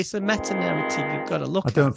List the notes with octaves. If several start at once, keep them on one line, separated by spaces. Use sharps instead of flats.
G2 C3 D#3 G#3 C4 F4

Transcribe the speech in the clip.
It's a meta narrative. You've got to look. I don't at.